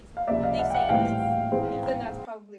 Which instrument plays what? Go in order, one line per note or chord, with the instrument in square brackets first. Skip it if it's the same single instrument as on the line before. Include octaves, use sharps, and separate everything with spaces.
[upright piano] F5
C#2 C3 F3 A#3 D5 E5
D#5 F5
E5 F#5
G5
E5 F#5
A#1 A2 E3 G3 C4 F5 G5
G#2 E3 G#3 C4